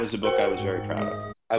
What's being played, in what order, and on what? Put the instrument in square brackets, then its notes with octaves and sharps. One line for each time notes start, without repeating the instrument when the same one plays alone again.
[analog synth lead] F#4 [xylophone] A#4 C5 G5
[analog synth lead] G#2
[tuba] G#3 [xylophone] E5 D#6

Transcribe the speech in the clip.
was a book I was very proud of. I